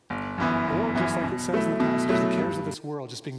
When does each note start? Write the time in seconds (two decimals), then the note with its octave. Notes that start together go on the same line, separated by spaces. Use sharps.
0.10 G1
0.38 F#2 E3 B3 E4
0.67 G1
0.95 F#2 E3 B3 E4
1.24 B2
1.53 F#3 A3 E4
1.80 B2
2.09 F#3 A3 E4
2.37 G2